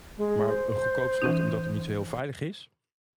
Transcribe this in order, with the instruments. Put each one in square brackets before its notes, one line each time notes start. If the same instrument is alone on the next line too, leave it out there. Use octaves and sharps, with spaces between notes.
[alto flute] G#3
C5
[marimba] E3 C#4 D#4